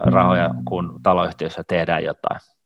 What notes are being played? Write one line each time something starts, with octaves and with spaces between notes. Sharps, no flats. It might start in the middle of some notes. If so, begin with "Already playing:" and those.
B2 F#3 B3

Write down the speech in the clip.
rahoja, kun taloyhtiössä tehdään jotain.